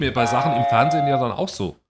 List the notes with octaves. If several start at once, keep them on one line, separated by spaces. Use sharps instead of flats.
F5 G#5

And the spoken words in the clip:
mir bei Sachen im Fernsehen ja dann auch so.